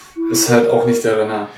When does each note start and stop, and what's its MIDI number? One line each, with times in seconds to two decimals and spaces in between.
0.16 0.45 64
0.48 0.98 70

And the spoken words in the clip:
Ist halt auch nicht der Renner.